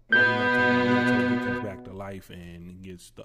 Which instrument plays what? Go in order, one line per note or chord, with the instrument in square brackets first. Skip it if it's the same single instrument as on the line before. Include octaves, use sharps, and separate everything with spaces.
[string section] B2 B3 [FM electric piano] G6